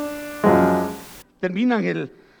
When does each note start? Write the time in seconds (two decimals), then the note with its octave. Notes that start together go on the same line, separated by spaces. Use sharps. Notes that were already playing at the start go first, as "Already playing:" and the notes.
Already playing: D4
0.44 F#2 F3 G#3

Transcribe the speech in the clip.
termina en el,